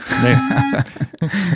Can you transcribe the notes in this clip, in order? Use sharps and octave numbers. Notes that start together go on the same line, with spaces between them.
C4 G#5
C#4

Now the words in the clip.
nee.